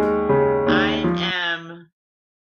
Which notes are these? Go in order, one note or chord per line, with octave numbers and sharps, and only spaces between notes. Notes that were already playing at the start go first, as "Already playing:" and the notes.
Already playing: D#2 G#3
C#3
D#2
F3